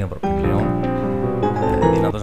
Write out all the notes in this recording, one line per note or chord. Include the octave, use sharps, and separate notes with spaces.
G3 G4 G5
A#1
A#1
C4
G3
B2
G#2 G#4 G#5
G#5
C4 A4 A5
E3 A#4 A#5